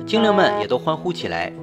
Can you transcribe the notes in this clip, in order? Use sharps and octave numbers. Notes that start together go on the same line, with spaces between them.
G#3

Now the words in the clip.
精灵们也都欢呼起来。